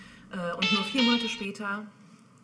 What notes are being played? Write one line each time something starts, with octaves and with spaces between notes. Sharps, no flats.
A4
A#4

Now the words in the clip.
Äh, und nur vier Monate später,